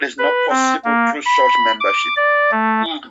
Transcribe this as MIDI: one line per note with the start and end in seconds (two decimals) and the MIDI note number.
0.19 0.46 71
0.50 0.74 60
0.84 1.10 58
1.25 1.72 83
1.80 2.14 86
2.17 2.51 74
2.52 2.82 57